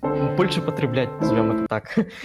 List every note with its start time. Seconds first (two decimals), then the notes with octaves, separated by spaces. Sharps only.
0.03 D3 C4 A4 C5
1.19 A3 E4 C5